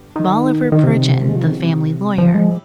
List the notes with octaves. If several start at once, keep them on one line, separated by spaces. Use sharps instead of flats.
D#3
D#3
C3
G#3
F3
D#3
C3
F3
G#3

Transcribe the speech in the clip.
Bolivar Pridgen, the family lawyer,